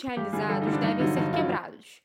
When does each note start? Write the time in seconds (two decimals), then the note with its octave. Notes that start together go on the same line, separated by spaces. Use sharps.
0.17 G2 G4
0.33 D3 G3 G#4
0.49 G2 A4
0.62 D#4
0.67 D3 G3
0.72 D4
0.83 G2 D#4
1.00 D3 F#3 D#4
1.16 G2 D#4
1.33 D3 F#3 F4